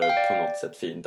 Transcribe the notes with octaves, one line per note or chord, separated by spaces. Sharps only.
F5
G5
D5